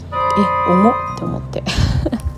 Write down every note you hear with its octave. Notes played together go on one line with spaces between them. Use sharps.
C5 D5 B5 C6 D#6